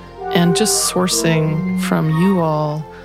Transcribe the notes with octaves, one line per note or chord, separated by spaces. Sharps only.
G4 F#5 G5
D#5 D6
A3 E4 A#4 B4
F#3 C7
A#5 C#6 D#6 A#6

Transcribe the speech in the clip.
and just sourcing from you all